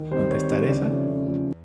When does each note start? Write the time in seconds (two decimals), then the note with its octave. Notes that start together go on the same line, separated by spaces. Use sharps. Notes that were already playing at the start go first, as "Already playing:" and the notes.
Already playing: D#3
0.11 G3 C4 D#4 C5
0.31 D#3 C#5
0.49 G3 C4 D#4
0.68 C#3 D5
0.87 F3 A3 C#4
1.07 C#3
1.25 F3 A3 C#4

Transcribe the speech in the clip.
contestar esa,